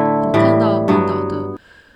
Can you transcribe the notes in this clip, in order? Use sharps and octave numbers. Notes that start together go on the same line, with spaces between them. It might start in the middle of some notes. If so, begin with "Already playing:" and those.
Already playing: A2 D3 A3 E4
A2 E3 G3
G2 F#3 B3